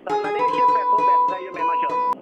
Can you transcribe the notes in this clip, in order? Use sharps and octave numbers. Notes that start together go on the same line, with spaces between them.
G#4
G#4
B4
C5
B4
B4
B4
C5
C5
B4
B4